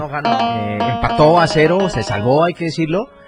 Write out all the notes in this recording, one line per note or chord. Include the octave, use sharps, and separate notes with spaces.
A#3
C4
A#3
A#3
A#3
G#3
G#3
G3
G#3
G3
G#3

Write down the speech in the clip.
No ganó. Eh, empató a cero, se salvó, hay que decirlo.